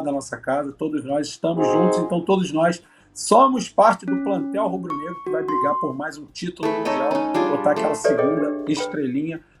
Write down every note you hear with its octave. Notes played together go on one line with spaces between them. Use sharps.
C4 D#4 F#4 G#4 C5
C#4
C#6
F#4
C6
A3 G#4 B4
D#4 A4 C#5 D#5
C#4 D#4
G3 D4 F4 G#4
A3 C5
G4 A4 B4 C#5 D5 E5
G#4 A4 B4 C#5 D#5 G5
D4 G4
B4 G5 B5